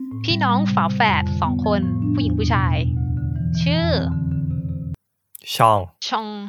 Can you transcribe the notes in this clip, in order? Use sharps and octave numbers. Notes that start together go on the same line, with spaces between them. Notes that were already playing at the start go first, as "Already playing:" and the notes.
Already playing: C4
A2
G3
G3
C3
C3
F2
D3
B3
F3
A2
D4
E2
B2
E2
D2
D2
D3
E3
E3
F2
C4
D3
D3
C3
C3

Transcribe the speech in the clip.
พี่น้องฝาแฝดสองคนผู้หญิงผู้ชายชื่อ Jeanne Jeanne